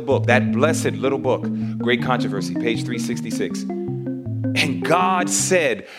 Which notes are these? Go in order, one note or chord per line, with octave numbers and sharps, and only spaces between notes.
A2
A3
A2
C4
D#3
D#4
A#2
A3
A#2
A#3
D3
C4
F3
D#4
C3
A#3
D#3
C4
G3
F4
C3
C4
A2
C4
F3
G4
G3
D4
C3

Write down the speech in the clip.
book, that blessed little book, Great Controversy, page 366, and God said,